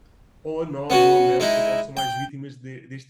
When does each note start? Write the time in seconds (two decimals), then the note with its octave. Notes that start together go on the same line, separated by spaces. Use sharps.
0.90 B3 C#4 F#4
1.40 G#3 D#4 E4
1.97 G5